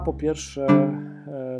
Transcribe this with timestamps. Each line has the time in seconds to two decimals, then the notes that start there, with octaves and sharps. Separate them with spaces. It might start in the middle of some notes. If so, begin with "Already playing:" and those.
Already playing: C#2
0.68 D3 G3 D4